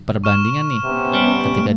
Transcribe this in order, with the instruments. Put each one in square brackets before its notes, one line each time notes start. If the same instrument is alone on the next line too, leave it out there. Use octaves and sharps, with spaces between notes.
[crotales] C#6 F6 E7
[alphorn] C3 [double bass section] B3 C#4
[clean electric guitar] G3 [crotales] F6 D7 E7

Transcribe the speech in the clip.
perbandingan nih. Ketika